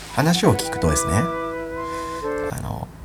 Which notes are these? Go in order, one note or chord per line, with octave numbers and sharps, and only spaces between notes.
B5
A5
G5
F#5
E4 B4 E5
F#5
G5
F#5
C6
D6
C6
D4 A4 C5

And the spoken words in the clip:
話を聞くとですねあの